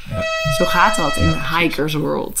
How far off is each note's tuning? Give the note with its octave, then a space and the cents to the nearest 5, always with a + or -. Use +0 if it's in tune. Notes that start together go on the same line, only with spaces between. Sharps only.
E5 -35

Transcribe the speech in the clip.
Ja. Zo gaat dat in de hikers world.